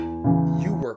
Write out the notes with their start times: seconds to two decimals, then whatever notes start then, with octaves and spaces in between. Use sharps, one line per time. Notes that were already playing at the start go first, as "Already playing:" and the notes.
Already playing: E2
0.24 C#3 E3